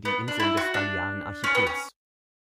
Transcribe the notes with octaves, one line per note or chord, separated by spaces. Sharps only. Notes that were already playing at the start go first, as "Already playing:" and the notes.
B3
D4
E4
F#4
D4
C#4
B3
C#4